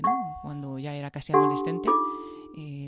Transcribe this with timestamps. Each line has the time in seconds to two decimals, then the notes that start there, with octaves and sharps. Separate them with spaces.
0.04 F#5 C#6
1.34 D4 G4 A4 F#5 C6 C#6
1.87 D#4 F4 A4 D6